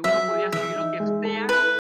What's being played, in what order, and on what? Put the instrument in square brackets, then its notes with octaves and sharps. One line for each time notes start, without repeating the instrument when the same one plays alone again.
[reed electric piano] F#3 [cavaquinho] E5
[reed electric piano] G#4
[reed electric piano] E3 [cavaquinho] E5
[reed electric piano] D#4
G#3
A4
[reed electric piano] E4 [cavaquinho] B4